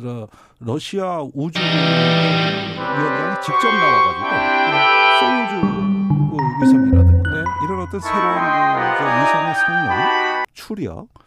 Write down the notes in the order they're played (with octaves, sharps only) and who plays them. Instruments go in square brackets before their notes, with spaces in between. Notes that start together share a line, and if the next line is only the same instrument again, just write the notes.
[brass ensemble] E3 [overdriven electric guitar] G3 D#4
[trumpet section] C4 C#4 G4 B4 C5 D5
F#4 G4 C5 C#6
C4 D4 E4 G4 G5
G4 A4 B4 E5 G5
[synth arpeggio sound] G3
D3
A#5
C4
F2
F#6
B5
[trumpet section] A3 D#4 E4 A#4 A5 C#6
D#5 G5 C6
B3 F4 G4 A#4 C5 F#5
D#4 E4 D5 G#5 A#5 D#6
G5
B3 D#4 F#4 G4 A5 B5